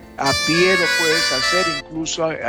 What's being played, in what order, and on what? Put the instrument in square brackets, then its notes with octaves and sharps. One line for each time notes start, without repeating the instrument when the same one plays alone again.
[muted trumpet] D5
C#5
B4
D5
E5